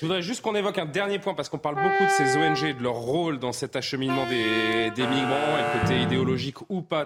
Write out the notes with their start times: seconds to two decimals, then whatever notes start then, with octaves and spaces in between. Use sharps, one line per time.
1.77 G4
4.09 F4
5.00 A#2 D3
5.83 G#2 E3 G3